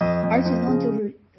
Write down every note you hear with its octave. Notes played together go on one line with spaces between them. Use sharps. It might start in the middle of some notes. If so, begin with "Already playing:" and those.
F2 D#5
F2
F3
C#3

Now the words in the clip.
而且呢就是。